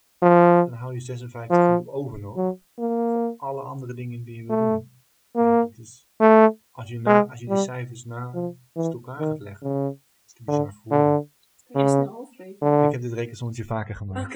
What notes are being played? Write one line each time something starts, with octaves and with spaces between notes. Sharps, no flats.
F3
F3
F#3
A#3
A3
A#3
A3
G#3
G3
F3
E3
D#3
C#3
D3
D3
C#3
D3